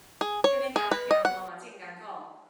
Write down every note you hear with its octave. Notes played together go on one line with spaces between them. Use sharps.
G#4
C#5
G#4
B4
D#5
F#5